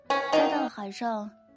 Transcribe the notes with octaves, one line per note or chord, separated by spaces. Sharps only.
C#4
D#3 F#3 A#3 D#4